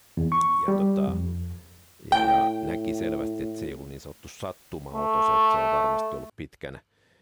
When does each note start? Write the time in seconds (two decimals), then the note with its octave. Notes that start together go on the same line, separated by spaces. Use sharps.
0.17 E2
0.32 C#6
0.68 G3
1.07 F2
2.12 A2 G5
4.94 A3